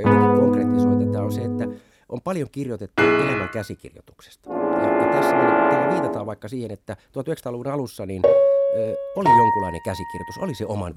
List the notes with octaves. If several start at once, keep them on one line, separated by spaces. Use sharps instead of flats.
G#2 B3
B1 E4 G#4 F#6 C7
A#1 E2 A2 C#4 D4 F4
C#5
A#5